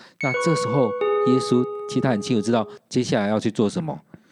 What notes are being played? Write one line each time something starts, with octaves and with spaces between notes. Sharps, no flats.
C#7
B4 C#6
G#4